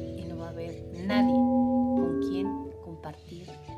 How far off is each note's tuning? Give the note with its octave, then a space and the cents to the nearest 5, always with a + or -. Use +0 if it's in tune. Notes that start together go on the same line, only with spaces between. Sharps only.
B3 +0 C5 +10 G#5 -45
C#4 +5 G4 +30